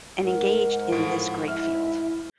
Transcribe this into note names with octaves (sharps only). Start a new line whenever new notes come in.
G#2 A#4 F#5
A2 F3 D7
E4 E5 F6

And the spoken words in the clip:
and engaged in this great field.